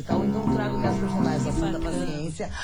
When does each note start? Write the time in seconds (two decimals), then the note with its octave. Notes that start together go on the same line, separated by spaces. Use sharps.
0.10 C#2
0.47 C3
0.84 C2
1.20 C3
1.56 E3
1.93 C4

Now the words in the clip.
e tal. Então eu trago minhas personagens, Que a Santa bacana. Paciência,